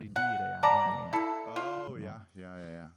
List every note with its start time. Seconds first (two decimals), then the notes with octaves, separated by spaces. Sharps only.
0.16 F#5
0.63 B3 D5 A5 A#5
1.13 E4 A4
1.56 F4